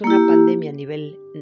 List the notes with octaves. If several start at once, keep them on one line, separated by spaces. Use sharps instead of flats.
A#3 E4 G4